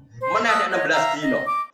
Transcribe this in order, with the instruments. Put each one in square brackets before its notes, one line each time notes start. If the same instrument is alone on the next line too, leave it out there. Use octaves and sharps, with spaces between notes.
[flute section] C5
A5 D#6 E6 F#6
C#5 D#5
E5 F5 A#5 E6
D#5
D6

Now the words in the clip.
Mana ada 16 dino.